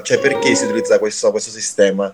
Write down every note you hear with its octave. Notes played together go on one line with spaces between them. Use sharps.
C#5
G4
A#4
C#4
B4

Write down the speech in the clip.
Cioè, perché si utilizza questo, questo sistema?